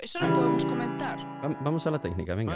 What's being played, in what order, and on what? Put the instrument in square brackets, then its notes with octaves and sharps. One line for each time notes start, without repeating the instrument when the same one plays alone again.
[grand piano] C#3 E3 G3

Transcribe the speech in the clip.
Eso lo podemos comentar. Va- Vamos a la técnica, venga.